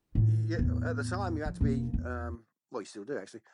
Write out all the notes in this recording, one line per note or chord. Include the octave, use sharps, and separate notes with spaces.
A2 F4
E2 A2
F3
E1 A#3
E2